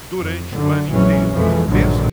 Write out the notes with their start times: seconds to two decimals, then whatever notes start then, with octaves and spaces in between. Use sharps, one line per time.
0.16 F2
0.49 F#2 D3
0.90 A#1 F2 E3 F#3 G#3 C#4
1.34 F2 B2 E3 F3 G#3 A3
1.68 A#1 G2 A#2 D3 D#3 F#3